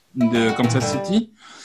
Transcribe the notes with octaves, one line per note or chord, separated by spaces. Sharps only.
E4
G3 F4
F#4
A#2 D#3 E3
G2 D3 G3
G3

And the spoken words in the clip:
de Kansas City.